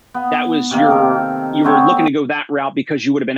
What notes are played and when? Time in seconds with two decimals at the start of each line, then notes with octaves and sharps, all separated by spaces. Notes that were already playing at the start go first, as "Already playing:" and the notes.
0.14 B3
0.71 C3 D#3 A#3
0.90 A4 A#4 F5
1.64 A3 B3 C4 C#5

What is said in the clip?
that was your you were looking to go that route because you would have been